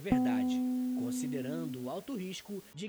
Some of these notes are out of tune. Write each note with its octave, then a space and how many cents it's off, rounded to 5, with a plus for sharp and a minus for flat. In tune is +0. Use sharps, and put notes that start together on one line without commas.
B3 +35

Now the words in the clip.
verdade considerando o alto risco de